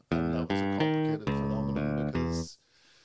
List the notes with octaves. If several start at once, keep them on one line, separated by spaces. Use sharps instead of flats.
E2
G2
D#3
C#2
D2
E2